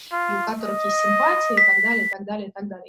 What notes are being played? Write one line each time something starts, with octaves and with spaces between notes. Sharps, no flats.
F4
D#5
B6